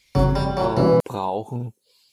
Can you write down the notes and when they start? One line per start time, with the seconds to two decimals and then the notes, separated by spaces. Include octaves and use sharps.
0.15 G1 F2 C#3 F#3
0.35 G3
0.57 F#3
0.77 B2 E3 G3 A#3 C#4